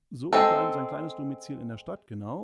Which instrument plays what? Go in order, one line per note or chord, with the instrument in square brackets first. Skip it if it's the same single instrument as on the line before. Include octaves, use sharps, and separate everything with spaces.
[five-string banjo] G#3 C4 A4